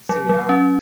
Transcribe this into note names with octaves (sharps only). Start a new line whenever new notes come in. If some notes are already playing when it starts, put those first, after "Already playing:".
F#3
F#3
C#4